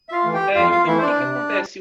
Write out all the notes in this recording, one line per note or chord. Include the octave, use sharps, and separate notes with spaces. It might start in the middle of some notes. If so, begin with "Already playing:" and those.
E5
F4 F5
E3 A3
G4 G5
F2 F4 F5
F4 F5
E3 A3 E4 E5
C5
D4 D5
C3
G3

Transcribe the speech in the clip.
É, então, o que, que acontece?